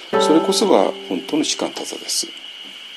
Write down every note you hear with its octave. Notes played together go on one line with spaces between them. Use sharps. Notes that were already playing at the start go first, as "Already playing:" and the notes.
G3 C#4 A4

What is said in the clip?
それこそが本当の士官多座です。